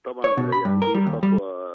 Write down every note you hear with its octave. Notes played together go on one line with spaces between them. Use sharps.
C#5
B2
B5
G2
A#4
G3
D#2
G3